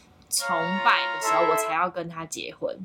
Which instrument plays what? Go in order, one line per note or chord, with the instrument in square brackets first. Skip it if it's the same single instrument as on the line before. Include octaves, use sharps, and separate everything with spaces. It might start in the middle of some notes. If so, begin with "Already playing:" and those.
[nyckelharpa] C#5 A#5 [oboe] F5
[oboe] F4
[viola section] E4 E5 [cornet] A4 [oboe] C6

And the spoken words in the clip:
崇拜的时候，我才要跟他结婚？